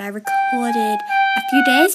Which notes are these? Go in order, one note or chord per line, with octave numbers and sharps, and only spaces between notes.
G5
G#5
G5
F#5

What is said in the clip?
I recorded a few days